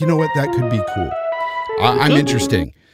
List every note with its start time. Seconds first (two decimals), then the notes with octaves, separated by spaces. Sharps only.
0.02 C5
0.19 A#5
0.46 F4
0.62 D#5
0.88 F#5
1.11 E5
1.32 B5
1.69 A4
1.82 G#4
2.07 C#4
2.27 G#4
2.41 C#4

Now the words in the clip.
you know what, that could be cool. I, It I'm could be. interesting,